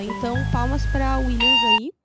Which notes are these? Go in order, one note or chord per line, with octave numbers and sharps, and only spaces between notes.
G3 B5
G#1 G#6
A#5